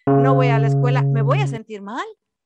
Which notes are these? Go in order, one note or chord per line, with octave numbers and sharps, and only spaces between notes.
C#3